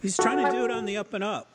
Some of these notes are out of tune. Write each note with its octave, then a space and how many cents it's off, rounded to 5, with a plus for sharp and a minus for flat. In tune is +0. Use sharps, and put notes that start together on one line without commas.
F#4 +0 A4 +0